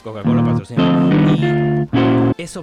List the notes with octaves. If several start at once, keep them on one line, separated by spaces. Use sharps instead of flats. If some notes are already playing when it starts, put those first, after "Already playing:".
D#2 A#2
D2 F3 C4 A4 D#5
D#3 G3 B3 D4 D#4
D2 F4
A#2 C#4 E4 F#4 C5